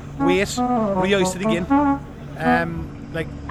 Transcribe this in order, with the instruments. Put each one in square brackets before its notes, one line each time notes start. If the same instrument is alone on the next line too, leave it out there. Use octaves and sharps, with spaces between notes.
[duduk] C#4
B3
B3
A3
G3
F#3
F#3
A3
C#4
D4
C#4
B3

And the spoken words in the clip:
weigh it, re-ice it again. Um, like